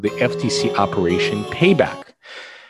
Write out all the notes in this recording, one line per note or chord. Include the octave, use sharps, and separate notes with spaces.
E2 C5
E2
C#3
F#3 G4
E2
E2
F#2 G#4
F#4
A3
F#4
D3 F4
F#3 C#4
C#4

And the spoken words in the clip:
the FTC Operation Payback.